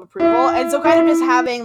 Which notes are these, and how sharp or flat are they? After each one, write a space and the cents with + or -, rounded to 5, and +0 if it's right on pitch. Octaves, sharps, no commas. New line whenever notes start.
E4 +30
E4 +5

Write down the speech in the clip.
approval. And so kind of just having